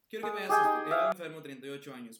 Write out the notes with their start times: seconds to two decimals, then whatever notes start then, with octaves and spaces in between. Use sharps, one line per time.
0.23 G#3
0.49 G4 G#4 G5 G#5
0.64 D#4
0.91 E5 F5